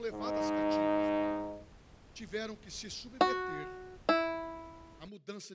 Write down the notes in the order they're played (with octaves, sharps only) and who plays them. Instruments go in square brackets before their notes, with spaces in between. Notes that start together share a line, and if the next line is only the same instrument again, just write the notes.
[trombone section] G#2 D#4
[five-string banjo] F#4
E4